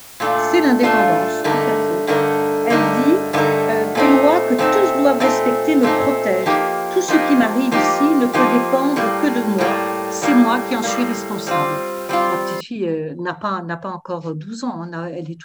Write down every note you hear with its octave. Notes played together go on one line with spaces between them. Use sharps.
A#2 A3 D4 F4
A#2 A3 D4 F4
G2 D3 A3 D#4 A#4
G2 D3 A3 D#4 A#4
G2 D3 A3 D#4 A#4
G2 D3 A3 D#4 A#4
A#2 A3 C4 D#4
A#2 A3 C4 D#4
A#2 A3 C4 D#4
A#2 A3 C4 D#4
F3 A#3 D#4 G4
F3 A#3 D#4 G4
F3 A#3 D#4 G4
F3 A#3 D#4 G4
A2 G3 A#3
A2 G3 A#3
A2 G3 A#3
A2 G3 A#3
G3 C4 F4
G3 C4 F4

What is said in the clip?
C'est l'indépendance, tout à fait. Elle dit euh, des lois que tous doivent respecter me protègent. Tout ce qui m'arrive ici ne peut dépendre que de moi. C'est moi qui en suis responsable la petite fille euh, n'a pas, encore 12 ans, hein, elle